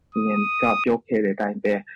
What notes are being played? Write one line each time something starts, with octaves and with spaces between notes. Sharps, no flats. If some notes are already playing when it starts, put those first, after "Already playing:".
D#6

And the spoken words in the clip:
ရင်ကပြောခဲ့တဲ့အတိုင်းပဲ